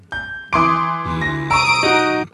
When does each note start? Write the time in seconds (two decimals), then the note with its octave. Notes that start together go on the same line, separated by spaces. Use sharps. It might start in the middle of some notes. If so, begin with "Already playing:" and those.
0.12 G6
0.53 E3 C6 D6 D#6 D7
1.21 A#6
1.51 A#5 C#6 D#6 E6 D7
1.83 D#4 F#4